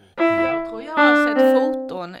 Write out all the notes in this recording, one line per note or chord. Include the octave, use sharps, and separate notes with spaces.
E4
D4
C4